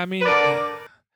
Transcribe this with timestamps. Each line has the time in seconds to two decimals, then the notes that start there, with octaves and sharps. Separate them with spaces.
0.20 B4
0.25 D3 A#4 D5